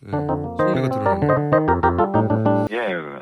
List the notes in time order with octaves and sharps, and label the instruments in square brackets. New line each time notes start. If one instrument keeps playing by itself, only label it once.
[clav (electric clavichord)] D3 D4
F2 C4 D#4
A#3
D#3 C5 D#5
C3
C4
G3 A#4 D5
D3
C5 D#5
D3
D#3 C5 D#5
F2 G4 A#4
F2 G4 A#4
G3 F4 A4
A2 D#4 G4
A2 D4
G3 D4